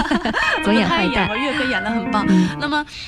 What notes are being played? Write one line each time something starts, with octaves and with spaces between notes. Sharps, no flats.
D#5
D#4
C4
A#4
G#5
C6
F#6
F5
A#3
C4
D#4
D3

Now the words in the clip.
总演坏蛋。他演过岳飞，演的很棒。那么，